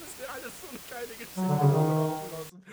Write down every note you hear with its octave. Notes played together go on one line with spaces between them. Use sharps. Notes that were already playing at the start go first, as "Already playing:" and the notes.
F#3
D3
C#3
D#3